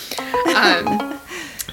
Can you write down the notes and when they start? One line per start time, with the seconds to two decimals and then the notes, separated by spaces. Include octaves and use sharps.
0.18 C4
0.34 B4
0.48 C4
0.71 G#3
0.87 G#5
1.00 C#4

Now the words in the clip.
that. Um,